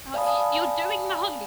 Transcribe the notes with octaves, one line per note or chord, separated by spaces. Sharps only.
D5 F5 G#5 A5 B5 D#6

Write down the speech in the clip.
Oh, y- you're doing the Hunger